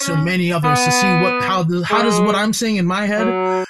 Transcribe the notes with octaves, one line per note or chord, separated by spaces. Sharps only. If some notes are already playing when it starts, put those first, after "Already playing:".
Already playing: C#4
B3
G#3
F#3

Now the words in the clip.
to many others to see what how how does what I'm saying in my head